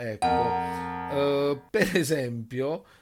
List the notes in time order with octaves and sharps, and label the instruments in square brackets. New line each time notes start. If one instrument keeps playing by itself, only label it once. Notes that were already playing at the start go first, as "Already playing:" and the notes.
[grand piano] F2 A#4 [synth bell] F#5